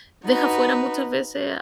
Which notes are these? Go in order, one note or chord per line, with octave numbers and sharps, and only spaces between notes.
D#4 F#4 B4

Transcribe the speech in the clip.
deja fuera muchas veces